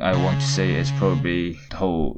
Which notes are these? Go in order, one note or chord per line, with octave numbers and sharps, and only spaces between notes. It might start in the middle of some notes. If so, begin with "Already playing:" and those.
C#3